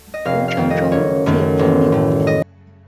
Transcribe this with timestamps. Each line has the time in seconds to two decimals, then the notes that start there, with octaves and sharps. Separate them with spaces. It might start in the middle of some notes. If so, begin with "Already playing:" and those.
0.14 D#5
0.25 F1 F5
0.48 F5
0.57 F2 D#3 A3
0.71 D#5
0.92 F#1 C#5
1.26 F#2 D#3 A3
1.59 A1
1.92 A2 A3
2.27 D#5